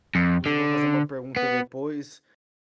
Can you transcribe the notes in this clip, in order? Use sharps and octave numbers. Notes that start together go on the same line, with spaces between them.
F2
D3
B3